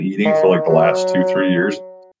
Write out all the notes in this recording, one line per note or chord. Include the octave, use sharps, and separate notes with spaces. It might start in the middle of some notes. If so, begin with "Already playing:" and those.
D#3
F#3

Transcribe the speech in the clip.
eating for like the last two three years?